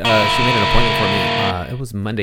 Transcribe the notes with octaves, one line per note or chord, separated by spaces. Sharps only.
A#3 E4